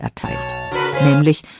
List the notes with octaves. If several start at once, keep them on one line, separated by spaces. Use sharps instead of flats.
B1 C#5 A5
C#3 F#4 A#4 B4
C#3 C#4 B4 C5 F5 G#5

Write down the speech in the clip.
erteilt, nämlich,